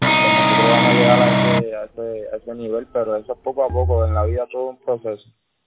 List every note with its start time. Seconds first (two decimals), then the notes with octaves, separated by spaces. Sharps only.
0.02 C2 D#4
3.70 E2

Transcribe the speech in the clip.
pues nosotros vamos a llegar a ese, a ese, a ese nivel, pero eso es poco a poco, en la vida todo un proceso.